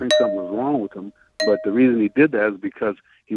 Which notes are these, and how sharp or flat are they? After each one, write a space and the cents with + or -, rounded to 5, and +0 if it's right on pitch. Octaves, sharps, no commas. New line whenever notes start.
D#5 -30
D#5 +15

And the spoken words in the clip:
think something was wrong with him, but the reason he did that is because he